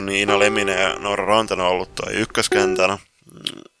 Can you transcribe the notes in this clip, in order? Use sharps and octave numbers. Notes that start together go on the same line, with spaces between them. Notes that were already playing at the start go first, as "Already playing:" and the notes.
G4
F#4